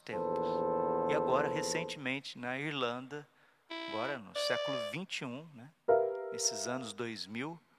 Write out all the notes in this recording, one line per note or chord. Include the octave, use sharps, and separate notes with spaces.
A#1 E2 A4 B4 C5
E4
D5
G4 A#4 B4 E5 F5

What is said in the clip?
tempos. E agora, recentemente, na Irlanda, agora no século 21, né, nesses anos 2000,